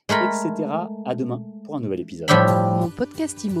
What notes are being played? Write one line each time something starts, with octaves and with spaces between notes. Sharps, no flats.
G#3 A3 A#4 B5
A2 F3 G3 G4 E5 B5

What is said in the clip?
etc. À demain pour un nouvel épisode. Mon podcast IMO.